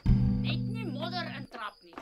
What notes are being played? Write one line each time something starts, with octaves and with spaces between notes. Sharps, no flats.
B2 G3